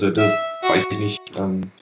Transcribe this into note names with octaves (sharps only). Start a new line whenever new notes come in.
E5
F#4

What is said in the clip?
Da weiß ich nicht. Ähm,